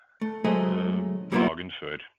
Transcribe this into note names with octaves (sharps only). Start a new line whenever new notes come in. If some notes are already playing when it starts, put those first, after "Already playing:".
A3
F#3 G#3 A3 G#4 C5 D#5
F#3 G3 A#3 B3 E4 F4